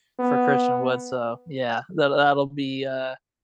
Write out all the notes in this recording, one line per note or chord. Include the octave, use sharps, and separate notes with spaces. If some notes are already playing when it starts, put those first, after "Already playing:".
B3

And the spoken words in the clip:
for Christian Wood. So yeah, that that'll be uh,